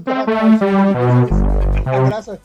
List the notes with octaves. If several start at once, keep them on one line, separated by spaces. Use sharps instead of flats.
C4
A3
G3
B2
G1
C3